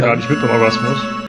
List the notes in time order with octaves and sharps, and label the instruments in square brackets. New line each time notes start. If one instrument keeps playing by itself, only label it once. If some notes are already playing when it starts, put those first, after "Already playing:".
[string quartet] B2 G#3 A3 C#5 E6 F#6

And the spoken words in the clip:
gar nicht mit beim Orgasmus.